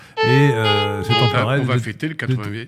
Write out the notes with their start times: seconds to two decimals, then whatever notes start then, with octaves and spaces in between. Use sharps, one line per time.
0.18 A4
0.64 G#4
1.10 G#4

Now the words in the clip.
et euh, s'est on, va- emparé. on va de- fêter le 80,